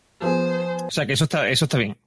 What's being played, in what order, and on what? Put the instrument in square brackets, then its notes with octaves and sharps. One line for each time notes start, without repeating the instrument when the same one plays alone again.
[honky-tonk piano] F3 B3 G#4 [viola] C5